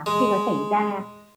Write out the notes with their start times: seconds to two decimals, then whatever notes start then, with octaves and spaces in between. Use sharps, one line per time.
0.06 G#3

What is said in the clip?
khi nó xảy ra